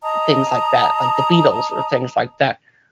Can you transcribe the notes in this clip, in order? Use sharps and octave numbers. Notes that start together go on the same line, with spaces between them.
D#5 A5 A#5 D#6